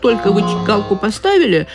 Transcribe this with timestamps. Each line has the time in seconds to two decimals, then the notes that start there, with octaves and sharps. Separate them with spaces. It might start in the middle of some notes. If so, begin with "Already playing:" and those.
0.08 A#2
0.24 A#1
0.41 G#3
0.56 G#2
0.72 D#3